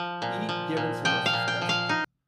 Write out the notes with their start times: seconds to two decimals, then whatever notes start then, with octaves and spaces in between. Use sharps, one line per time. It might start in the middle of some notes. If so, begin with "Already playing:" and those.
Already playing: F3
0.22 A#2
0.49 F3
0.77 A#2
1.05 F3 G5
1.26 F5
1.33 A#2
1.48 G5
1.61 F3
1.69 F5
1.89 D#4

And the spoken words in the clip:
y llévenselo a sus casas.